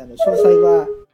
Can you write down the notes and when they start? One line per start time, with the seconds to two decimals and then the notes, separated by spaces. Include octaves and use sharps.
0.20 E5
0.26 D5
0.31 A#4
0.37 G#4